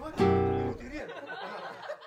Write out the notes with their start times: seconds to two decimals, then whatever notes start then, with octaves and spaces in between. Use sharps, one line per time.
0.18 F#2 B2 E4 G4